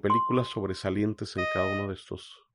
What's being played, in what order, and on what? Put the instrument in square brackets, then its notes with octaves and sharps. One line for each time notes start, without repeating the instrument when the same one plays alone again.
[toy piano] C6
[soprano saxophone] D#5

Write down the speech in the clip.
películas sobresalientes en cada uno de estos